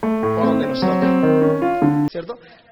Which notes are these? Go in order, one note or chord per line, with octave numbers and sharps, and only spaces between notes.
A3
A2
C4
C4
F#3
C4
D#3
C#4
F4
D3